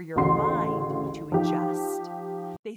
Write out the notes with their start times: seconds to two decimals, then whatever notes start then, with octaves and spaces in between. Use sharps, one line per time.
0.16 A1 D2 C#3 F#4 C6 C7
1.32 F3 D#4 G4